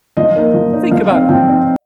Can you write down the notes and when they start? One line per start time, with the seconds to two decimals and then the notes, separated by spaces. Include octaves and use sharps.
0.17 F3 D#5
0.36 A#3 D#4
0.54 F3
0.73 A#3 D#4
0.91 F3 F5
1.10 C4 D#4 F5
1.29 F3 G5
1.48 C4 D#4